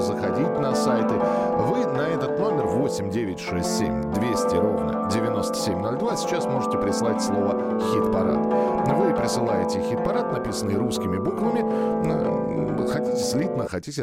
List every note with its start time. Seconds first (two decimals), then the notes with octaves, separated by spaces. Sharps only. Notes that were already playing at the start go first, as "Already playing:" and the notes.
Already playing: B2 E3 A3 D4
0.23 C3
0.33 D3
0.44 F3 A3
0.55 A3 C4
0.71 B3 D4
0.87 A3 C4
0.98 G3 B3
1.09 F3 A3
1.20 E3 G3
1.36 F3
1.52 E3
1.63 D3
1.74 C3
1.95 D3
2.01 C3
2.12 C3
2.17 D3
2.28 D3
2.39 D3
2.50 E3
2.60 F3
2.71 F3
3.47 F3 A3
3.63 F3 A3
4.12 G3 B3
4.23 B3 D4
4.34 A3 C4
4.45 F3 A3
4.55 F3 A3
4.77 A3 C4
4.93 B3 D4
5.10 A3 C4
5.26 F3
5.59 E3
5.74 F3
5.96 F3
6.07 E3 G3
6.23 F3 A3
6.40 G3 B3
6.56 B3 D4
6.72 A3 C4
6.88 A3 C4
7.04 G3 B3
7.15 A3 C4
7.26 G3 B3
7.37 C3
7.48 B2
7.59 A2
7.70 A2
7.81 G2
7.91 A2
8.02 G2
8.13 A2
8.24 B2
8.34 E3
8.51 E3 G3
8.67 F3 A3
8.78 E3 G3
8.89 F3 A3
9.00 A3 C4
9.16 G3 B3
9.32 F3 A3
9.48 E3 G3
9.97 F3
10.13 C3
10.29 B2
10.46 A2
10.73 B2
10.95 G2
11.27 A2
11.37 F3
11.43 E3
11.60 D3
11.70 C3
11.81 E3
11.92 E3
12.08 F3
12.24 E3 G3
12.57 B2
12.68 A2
12.79 B2
12.90 B2
13.06 B2
13.22 D3
13.33 D3
13.43 F3